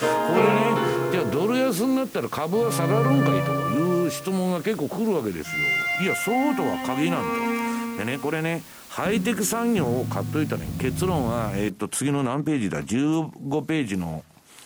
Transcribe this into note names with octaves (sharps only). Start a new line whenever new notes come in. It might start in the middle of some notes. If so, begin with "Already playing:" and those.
A#3 D#4 F4 G#4
C#3 A3 A#3 C4
C#5
C3 E3 F4
C#3 E3 D5
F5
C4
A#3
F#3 C4
A2 D#3 B3
G#1 F2
B1